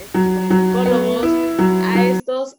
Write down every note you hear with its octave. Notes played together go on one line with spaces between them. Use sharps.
F#3
F#3
B3
E4
F#3
F#3